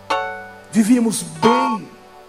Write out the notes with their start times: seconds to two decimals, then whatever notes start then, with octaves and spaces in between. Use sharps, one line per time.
0.10 A4 C#5 F#5
1.43 F3 G#3 A#4 A5 C#6